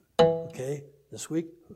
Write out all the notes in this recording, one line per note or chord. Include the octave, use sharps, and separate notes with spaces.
E3